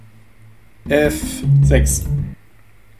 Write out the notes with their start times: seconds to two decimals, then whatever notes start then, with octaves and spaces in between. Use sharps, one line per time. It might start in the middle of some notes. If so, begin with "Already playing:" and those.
0.86 D#2
1.05 D#4
1.22 C4
1.43 C#3
1.62 C2
1.91 F#2
2.05 D3
2.18 G2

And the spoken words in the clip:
F6.